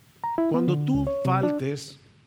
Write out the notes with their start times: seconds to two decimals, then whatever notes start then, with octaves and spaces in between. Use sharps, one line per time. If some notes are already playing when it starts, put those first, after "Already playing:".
0.24 A#5
0.38 E4
0.54 B3
0.67 D3
0.95 C#2
1.07 C#5
1.25 C3
1.43 D4